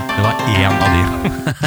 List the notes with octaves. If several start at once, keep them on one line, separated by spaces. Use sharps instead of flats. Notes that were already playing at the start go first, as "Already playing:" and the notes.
Already playing: C3 C5
A3 D5
A3 D5
C3 C5
C3 A#4
F3 G4
C3 F4 G4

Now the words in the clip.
Det var én av de